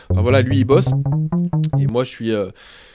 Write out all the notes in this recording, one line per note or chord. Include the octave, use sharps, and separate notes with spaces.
F#2
G#2
G#2
C3
C3
C#3
C#3
D#3
F3
D#3
C#3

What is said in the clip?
Enfin voilà, lui il bosse. Et moi je suis, euh,